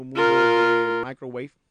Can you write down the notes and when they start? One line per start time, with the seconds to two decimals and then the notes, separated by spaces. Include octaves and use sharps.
0.16 F4 A#4